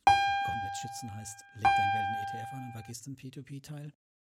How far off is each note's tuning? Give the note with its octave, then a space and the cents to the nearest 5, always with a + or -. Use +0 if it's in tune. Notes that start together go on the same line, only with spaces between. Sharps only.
G5 +25
G5 +15